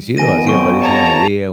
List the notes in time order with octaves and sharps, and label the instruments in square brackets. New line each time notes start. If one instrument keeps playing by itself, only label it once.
[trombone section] F2 B3 [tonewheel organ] D#3 [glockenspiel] G#5 A#6 D#7
[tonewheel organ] F#3 C4 [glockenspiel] C#6 D7
[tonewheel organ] C#5 [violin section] A5 A#5